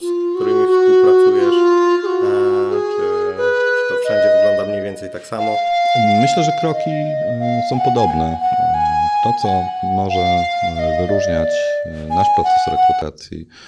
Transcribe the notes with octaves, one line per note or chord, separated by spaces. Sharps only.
F4
F#4
F#4
F#4
F4
G#4
F#4
G#4
B4
D#5
F5
D#5
F5
G#5
F#5
G#5
G#5
F#5
F#5
G#5
G#5
F#5
F5
F5
D#5
D5
G#5
F#5
F#5